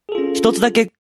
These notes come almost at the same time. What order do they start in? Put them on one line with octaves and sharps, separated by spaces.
G#4 A4 F4 C#4